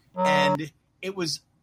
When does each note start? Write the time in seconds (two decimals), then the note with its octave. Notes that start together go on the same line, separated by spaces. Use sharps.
0.17 F#3